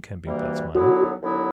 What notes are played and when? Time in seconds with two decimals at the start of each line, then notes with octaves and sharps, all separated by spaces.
0.26 D2 C3 E3 G3 A#3
0.74 D#2 D3 F#3 B3 E4 F#4
1.23 D#2 D3 F#3 B3 E4